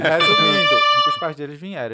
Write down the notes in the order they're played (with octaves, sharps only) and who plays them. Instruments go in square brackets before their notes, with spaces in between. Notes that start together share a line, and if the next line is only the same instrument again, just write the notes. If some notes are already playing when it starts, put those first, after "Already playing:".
[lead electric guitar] D5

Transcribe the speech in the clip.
Resumindo, os pais deles vieram.